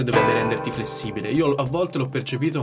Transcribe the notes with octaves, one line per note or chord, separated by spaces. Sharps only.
C3 D#3 G3 A4 B4